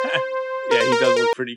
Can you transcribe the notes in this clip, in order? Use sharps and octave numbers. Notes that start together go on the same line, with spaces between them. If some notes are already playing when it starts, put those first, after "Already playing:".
Already playing: C5
A#4
C5
A#4
C5
A#4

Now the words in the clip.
yeah, he does look pretty